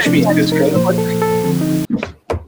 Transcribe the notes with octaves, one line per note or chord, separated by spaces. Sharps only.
C3 F3 A3 C4 D4
D#4
A#4
A#2 F3 A#3 C5
A4
A4
D3 F3 C4 A4
D#4